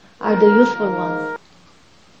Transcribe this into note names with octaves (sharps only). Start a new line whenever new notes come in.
G1 G2 D3 F3 A#4
G#2 D#3 A#3 A#4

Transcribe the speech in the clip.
are the useful ones.